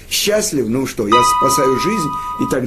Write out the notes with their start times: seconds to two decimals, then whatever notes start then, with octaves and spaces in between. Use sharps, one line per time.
1.12 B5 D#6